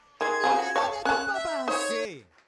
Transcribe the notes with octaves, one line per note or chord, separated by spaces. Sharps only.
D#3 G#3 G#6
C#3 F3 G#4
C#5 F5 A5
C#4 C#5 A5 F#6
E5
D#4 C5 C#5